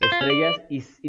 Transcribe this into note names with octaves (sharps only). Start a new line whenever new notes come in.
C5
F4
C#4
D5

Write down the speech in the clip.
estrellas, y,